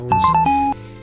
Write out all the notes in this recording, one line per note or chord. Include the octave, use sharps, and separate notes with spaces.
F#2 A5
E3 C6
A5
C#4 G#5